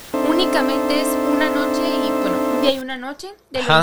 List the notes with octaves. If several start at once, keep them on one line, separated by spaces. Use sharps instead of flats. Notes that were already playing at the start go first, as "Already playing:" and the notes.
C4 D4 D#4 A4 C5 E5